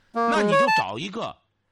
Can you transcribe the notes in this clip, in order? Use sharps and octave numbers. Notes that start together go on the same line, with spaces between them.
A#3
G#3
C#5
A5